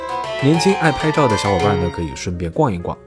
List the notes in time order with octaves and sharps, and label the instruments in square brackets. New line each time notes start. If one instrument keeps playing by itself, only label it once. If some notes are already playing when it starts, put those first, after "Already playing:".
Already playing: [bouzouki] E4 [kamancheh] C5
[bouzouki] B3
[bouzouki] A3 [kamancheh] E5
[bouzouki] A2
[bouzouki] F#3 [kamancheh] G#5
[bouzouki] C4
[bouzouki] G4 [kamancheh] A#5
[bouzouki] A3
[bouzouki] D4 [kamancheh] B5
[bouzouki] C5
[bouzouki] B3 [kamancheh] A#5
[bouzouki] C#3